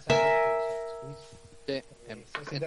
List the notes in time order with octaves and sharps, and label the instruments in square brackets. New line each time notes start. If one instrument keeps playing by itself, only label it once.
[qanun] A#4 E5 G#5